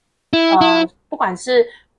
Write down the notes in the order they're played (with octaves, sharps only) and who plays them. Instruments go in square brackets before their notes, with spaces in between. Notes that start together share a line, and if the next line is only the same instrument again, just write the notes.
[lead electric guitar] E4
E4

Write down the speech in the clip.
呃，不管是